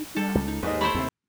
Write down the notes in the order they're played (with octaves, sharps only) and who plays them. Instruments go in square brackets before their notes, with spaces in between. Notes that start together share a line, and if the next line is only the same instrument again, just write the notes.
[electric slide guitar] G3 [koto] A4
[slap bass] C#2
[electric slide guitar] D#4
[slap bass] D#2 [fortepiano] G#2 D#5 [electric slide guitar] G#4 B4
[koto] A3 E4 C5 [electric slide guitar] G4 [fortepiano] B5
[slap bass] D#2 C3 [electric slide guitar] C4 A4